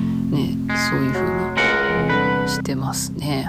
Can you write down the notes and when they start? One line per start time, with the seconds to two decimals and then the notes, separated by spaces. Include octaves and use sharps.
0.70 G#3
1.14 F#3
1.57 C#2 G#3 A#4 F#5
2.09 D3 B4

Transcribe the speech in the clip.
ねそういう風にしてますね。